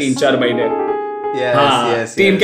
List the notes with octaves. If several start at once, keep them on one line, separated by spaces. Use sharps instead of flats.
C#4
D#4
F4
G#4
A4
G#4
G4
G#4
G#4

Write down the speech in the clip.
तीन चार महीने. yes हाँ, yes team yes.